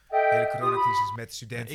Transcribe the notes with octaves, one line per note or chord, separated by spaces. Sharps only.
A4 D#5 E5 G5
F4 G4 D#6
B5